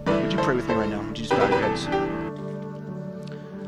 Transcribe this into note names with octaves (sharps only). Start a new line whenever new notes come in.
G2 E3 A3 E4 B4 D5
A4 C5
A4 C5
E2 C3 E3 G4 B4
G4 B4
G4 B4
A4
G4